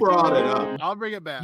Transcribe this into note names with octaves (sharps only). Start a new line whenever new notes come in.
D#4 D#5
C4 C5
G#3 G#4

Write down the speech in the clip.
brought it up. I'll bring it back.